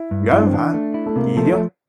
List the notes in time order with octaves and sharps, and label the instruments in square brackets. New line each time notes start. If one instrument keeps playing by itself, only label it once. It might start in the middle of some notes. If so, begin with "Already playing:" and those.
Already playing: [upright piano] E4
[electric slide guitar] G2
[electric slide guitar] G2 [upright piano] E4
[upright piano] D4
C4
[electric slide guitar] E3 [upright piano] D4
[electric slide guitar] A3
E4
[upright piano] A3
[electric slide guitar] C3 [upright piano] A#3
[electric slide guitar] F3 [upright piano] A3
[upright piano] A3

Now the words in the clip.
袁凡已经。”